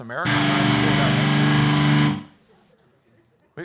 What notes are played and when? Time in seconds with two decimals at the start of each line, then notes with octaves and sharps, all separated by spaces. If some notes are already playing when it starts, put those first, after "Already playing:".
0.27 D2 G2